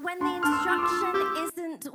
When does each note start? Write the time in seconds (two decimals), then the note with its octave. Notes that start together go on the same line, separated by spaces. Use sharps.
0.20 D4 A5 C6
0.43 D4 F6
0.52 C6 E6
0.68 F4
0.78 D6
0.82 C6 E6
0.91 F4
1.14 G4 E6 G6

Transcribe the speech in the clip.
when the instruction isn't